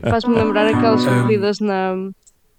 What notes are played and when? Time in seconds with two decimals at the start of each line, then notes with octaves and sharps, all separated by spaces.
0.23 B3
0.41 D4
0.57 D4
0.73 B2
0.91 B3
1.08 G3